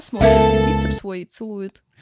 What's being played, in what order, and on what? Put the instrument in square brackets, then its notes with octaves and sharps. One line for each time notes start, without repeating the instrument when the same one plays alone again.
[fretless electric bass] C#2 B3 [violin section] A4 [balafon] A#4 E5 F5